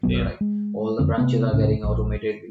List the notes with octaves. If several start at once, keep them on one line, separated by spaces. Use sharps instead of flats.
F#1 B1 F#3 B3
G#3
F2 D3 C4
C3 A3 B3
C#2 A2 C#3 C#4
A#1 A#2